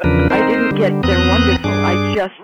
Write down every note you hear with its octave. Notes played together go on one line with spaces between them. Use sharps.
E2 C#3 F3 D4 A#4 B4
C4 D#4 A#4 C5
D3 G3
E2 B3 C4 A#5 D#6 F#6
G2 D4 G#4 D6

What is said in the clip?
I didn't get, they're wonderful. I just